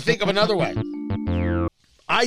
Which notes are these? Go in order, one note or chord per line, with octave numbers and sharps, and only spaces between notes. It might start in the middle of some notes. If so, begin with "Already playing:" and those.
E3 G3
F3 F4
F3 F4
E3 D4
A2 D4
A3
G2 A3
F2 C5
E4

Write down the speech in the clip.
think of another way. I